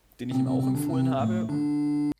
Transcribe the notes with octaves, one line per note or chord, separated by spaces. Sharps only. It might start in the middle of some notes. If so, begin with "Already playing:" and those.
C3 C4
C3 C4
C3 C4
D3 D4
C3 C4
A2 A3
D3 D4